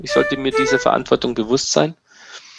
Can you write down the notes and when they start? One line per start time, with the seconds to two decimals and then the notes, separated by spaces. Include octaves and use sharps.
0.09 D5
0.52 A4
0.67 B4